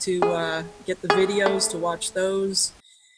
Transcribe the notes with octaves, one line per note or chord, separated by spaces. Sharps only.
G#4
G#4
A3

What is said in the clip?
to uh, get the videos to watch those,